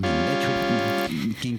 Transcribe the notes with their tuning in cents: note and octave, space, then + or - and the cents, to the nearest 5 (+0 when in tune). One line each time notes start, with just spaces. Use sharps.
G3 +15 C#4 +0 F4 +0